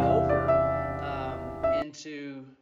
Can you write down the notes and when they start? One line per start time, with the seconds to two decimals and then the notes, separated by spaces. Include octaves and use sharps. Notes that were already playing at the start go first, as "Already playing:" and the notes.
Already playing: E2 C3 G3 F5
0.09 E5
0.29 D5
0.48 E5
1.63 E5